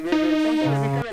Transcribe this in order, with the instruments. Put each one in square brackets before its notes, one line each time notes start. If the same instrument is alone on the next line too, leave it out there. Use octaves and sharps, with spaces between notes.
[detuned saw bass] D#4
[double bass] C#3